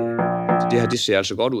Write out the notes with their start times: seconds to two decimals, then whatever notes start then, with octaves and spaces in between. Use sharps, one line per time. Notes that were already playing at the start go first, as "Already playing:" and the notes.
Already playing: A#2
0.19 A#1
0.49 A#1